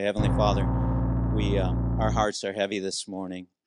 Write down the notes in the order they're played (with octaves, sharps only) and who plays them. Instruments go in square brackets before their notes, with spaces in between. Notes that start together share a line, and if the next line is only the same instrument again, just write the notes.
[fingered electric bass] A#1 C3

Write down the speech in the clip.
Heavenly Father, we um, our hearts are heavy this morning,